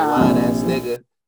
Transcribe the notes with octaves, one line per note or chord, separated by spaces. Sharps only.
A#1 C3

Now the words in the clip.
Nah. lying ass nigga.